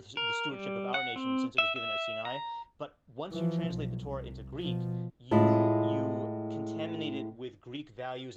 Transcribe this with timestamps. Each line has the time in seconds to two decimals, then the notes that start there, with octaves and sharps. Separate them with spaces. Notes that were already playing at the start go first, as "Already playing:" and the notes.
0.17 A#4
0.51 G3
0.94 F#5
1.16 C4
1.58 E5
1.76 E5
2.25 A#5
3.32 E3 F3
3.69 B1
4.01 C2
4.60 B2 F3
5.31 A2 G#3 E4 F4